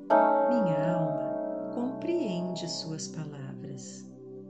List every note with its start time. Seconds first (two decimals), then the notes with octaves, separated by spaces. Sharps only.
0.10 A3 C#4 D#4